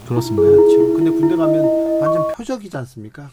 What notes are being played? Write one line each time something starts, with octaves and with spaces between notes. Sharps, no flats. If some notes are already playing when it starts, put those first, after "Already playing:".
E4
G#4
E4
E4
E4
E4
D#5
E4
D#5
C#6